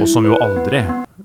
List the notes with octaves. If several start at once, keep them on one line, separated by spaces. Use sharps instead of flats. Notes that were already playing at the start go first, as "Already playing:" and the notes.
Already playing: E4
B4
B3
B3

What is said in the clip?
og som jo aldri